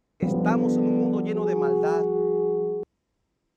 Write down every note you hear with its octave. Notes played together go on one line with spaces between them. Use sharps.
D3 F3 G3 B3
F#4 G#4